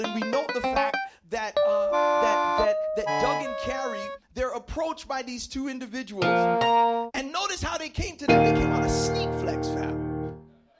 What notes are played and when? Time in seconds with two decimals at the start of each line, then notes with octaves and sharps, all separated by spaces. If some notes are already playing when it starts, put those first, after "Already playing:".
0.04 F4
0.22 C5
0.33 A#4
0.49 B4
0.64 C4
0.76 C#4
0.94 G5
1.57 D5
1.92 D4 F4 D6
2.58 D#5
3.07 D3 G#5 B5
3.45 C#5
6.22 F3 A#3
6.61 A#5
8.28 D#1 D#3 F5 D#7